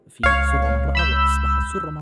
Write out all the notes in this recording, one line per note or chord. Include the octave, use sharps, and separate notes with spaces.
C#2 C#5 F5
B5 E6 G6